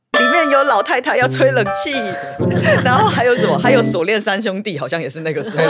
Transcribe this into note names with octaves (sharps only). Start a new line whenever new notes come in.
D5 E5
C3
D5 G5 E6
C#5 F5 G6
G#2 B2 F3 F#3 G#3
C#3 F3 G#3
C3 A3 D4 B6